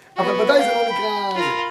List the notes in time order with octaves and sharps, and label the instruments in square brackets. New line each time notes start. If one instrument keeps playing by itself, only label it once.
[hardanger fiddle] B3 F#4
[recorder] F5 [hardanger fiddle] G5
[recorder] B5
[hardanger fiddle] F4 A#4